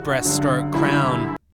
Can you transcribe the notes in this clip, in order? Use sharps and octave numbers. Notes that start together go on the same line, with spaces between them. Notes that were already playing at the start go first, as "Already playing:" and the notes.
Already playing: G2 E3 G3 F#4
G2 D3 F#3
F#2 D3 G3 E4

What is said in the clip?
breaststroke crown.